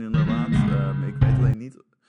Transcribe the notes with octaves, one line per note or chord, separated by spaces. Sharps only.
D#3 F3
E3 G3 A#3
A1 C#3 G#3
C#3
D#1 G#1 C3